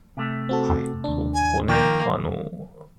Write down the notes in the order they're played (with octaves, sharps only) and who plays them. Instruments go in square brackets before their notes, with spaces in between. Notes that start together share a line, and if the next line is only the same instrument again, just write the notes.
[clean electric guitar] C3 A3
[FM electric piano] C4 F#4 A4
D#2 D4
[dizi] G#5
[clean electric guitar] D#3 F3 [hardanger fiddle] A#3 [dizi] G5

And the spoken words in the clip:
はい。そう、ここね、あの、